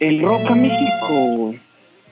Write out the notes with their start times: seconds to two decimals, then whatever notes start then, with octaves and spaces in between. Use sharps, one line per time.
0.23 A#2 F#3 A3 E5
0.69 F5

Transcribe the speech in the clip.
rock a México? O